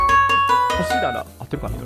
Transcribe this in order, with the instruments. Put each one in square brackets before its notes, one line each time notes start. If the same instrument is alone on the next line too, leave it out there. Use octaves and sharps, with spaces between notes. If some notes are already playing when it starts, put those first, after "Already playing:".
Already playing: [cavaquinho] C#6
C#5
C#5
B4
D#5
F#5